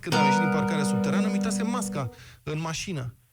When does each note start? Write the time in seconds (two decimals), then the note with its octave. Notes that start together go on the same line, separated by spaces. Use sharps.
0.12 G3 B3 A#4